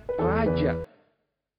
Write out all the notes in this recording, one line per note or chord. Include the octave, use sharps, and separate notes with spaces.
B4
E2 A4
E2 B4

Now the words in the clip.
raja.